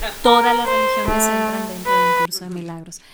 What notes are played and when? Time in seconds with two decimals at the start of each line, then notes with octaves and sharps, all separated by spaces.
0.25 A#4
0.66 C5
1.08 A3
1.87 B4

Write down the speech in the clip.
todas las religiones entran dentro de un curso de milagros.